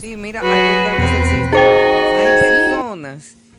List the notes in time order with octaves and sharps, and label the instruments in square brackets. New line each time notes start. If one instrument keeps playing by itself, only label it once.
[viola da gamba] F#3 F#4 G#4 [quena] B4
[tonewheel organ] E2 B2 [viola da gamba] C4
[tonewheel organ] D#4 [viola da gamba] F#4 [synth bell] G#4 C5 G5 [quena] D#5
[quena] G#6